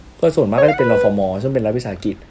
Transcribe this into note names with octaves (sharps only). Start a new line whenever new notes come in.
C#5
C5
F5
F#5
B4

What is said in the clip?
ก็ส่วนมากก็จะเป็นรฟมซึ่งเป็นรัฐวิสาหกิจ